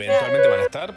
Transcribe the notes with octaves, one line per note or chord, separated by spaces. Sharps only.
C#5
B4